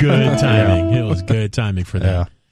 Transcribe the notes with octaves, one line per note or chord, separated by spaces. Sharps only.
A3
B3
E4
A#3
E4